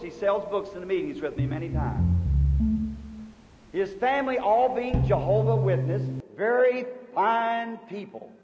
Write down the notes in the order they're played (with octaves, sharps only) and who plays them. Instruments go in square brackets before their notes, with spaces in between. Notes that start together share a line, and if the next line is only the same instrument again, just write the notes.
[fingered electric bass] C3
D2
F2
C#2
A3
[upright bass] C3